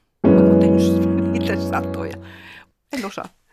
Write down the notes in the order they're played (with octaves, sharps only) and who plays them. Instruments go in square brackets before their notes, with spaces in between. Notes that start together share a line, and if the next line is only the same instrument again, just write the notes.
[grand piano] F#2 E3 G#3 B3 C#4